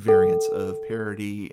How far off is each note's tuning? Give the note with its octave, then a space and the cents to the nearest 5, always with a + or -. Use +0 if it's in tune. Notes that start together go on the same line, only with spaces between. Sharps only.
A4 +0 G5 -35